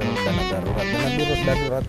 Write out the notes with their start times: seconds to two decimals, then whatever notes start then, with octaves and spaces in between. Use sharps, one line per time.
0.02 A#2
0.16 B4
0.27 F3
0.40 F#4
0.52 F2
0.66 B1
0.78 G3
0.94 D4
1.06 B3
1.20 F4
1.43 F3
1.55 A4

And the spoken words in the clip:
adalah dana darurat. Dana darurat, darurat